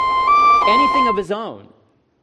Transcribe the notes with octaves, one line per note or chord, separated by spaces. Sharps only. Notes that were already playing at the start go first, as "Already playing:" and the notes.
Already playing: C6
D6
C6